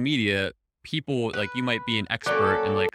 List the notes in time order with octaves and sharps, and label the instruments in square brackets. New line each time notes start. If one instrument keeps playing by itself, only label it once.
[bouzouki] B4
[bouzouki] F#3 A#3 C#4 [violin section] A4 [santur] D5